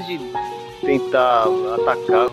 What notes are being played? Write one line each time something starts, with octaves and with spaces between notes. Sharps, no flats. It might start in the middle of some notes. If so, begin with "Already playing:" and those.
Already playing: C#5 G5 A5
F#4
G#5 A#5
A#4
F#4
C#5
F#4
A#4
F#4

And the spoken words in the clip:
de tentar atacar